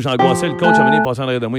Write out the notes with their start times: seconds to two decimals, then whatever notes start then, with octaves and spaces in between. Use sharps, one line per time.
0.19 F3 G4
0.64 A3 G#5 A5 F#6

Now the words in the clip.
J'angoissais. Le coach à il passait en arrière de moi.